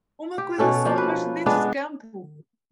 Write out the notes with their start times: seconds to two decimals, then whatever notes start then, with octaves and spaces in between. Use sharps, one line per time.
0.38 G4
0.58 B2 C#4 A4 F#5
0.85 F3 A#3
0.98 B4
1.46 G#3 B3 D4